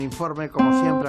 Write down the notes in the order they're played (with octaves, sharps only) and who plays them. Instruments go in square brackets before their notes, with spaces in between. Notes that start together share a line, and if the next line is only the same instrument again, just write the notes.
[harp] C4